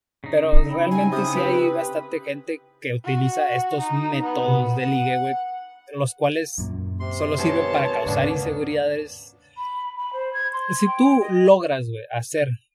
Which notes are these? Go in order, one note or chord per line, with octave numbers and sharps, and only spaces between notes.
C#3 D#4
C4 E4
G#5
C3 D#6
G4 B4
F#4
D#4
B3
F#5
F#2 A#2
C3 C6
D#3 G#3 B3 C#5 A5
D#2 G#2 C#3 A#3 B3 D4 A#4
B5
B5
C5
G#6
C6
G5
D#5